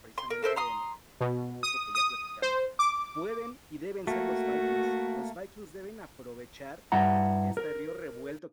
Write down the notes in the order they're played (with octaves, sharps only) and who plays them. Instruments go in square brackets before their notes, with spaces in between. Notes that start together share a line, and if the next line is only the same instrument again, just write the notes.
[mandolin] C6
A#4
A4 A#4 C5 E5
A#5 C6 D#6
[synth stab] B2
D#6
D#6
C5
D6
[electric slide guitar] A3 A#3 [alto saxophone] F#4
[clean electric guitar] G2 E4 F#5 A#5
A#4